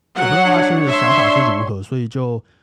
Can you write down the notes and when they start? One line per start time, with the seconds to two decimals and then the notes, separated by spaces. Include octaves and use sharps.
0.16 F#3 F#5
0.45 D4 C#5
0.88 E5 C6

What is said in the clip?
我不知道他现在的想法是如何，所以就。